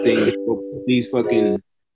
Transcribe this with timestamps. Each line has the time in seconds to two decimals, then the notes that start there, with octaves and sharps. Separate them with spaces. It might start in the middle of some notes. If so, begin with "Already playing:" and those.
Already playing: D4 G4 B4
1.23 F4 G#4 C5 D#5 F#5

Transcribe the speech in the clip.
things. Go put these fucking